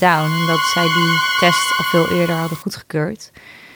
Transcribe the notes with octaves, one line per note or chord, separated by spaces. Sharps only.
C6 C#6 F#6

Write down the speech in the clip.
Down, omdat zij die test al veel eerder hadden goedgekeurd.